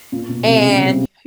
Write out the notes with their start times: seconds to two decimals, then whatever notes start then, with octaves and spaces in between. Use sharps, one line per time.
0.12 A#2
0.29 B2
0.47 C3
0.63 C#3
0.81 C3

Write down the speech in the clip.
and